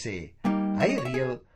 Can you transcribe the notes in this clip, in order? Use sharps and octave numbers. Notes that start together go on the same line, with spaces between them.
G3 A#3 D#4
E5
D#5
C#5
E5
G#4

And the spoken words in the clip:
sê, hy reël